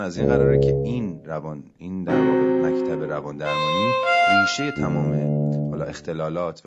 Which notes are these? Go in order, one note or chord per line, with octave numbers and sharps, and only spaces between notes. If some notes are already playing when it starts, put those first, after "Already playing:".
C#2
C3 F#3 C4 F#4
C5
F5
D2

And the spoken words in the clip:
از این قراره که این روان این در واقع مکتب روان درمانی ریشه تمام حالا اختلالات